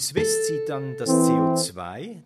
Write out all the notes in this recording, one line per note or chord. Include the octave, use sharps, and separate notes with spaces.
A4
E3 C4